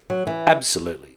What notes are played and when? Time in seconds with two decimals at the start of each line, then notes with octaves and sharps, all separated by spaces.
0.10 F#3
0.27 E3